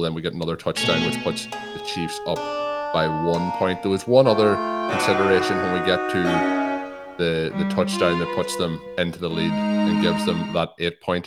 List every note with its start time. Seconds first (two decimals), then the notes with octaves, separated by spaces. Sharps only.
0.77 B2 A3 C#4
1.52 G#4
2.36 D4
3.34 A#3
4.25 A3 F4 G5
4.89 B2 F#3 D#4 F#4
6.25 F#2 C#4 D#5
7.50 G3
7.92 F4
8.26 B4
9.30 G#3 D#4 A#5 F6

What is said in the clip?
Then we get another touchdown, which puts the Chiefs up by one point. There was one other consideration when we get to the the touchdown that puts them into the lead and gives them that eight point